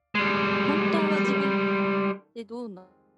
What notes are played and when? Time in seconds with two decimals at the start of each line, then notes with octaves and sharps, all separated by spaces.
0.15 G3 G#3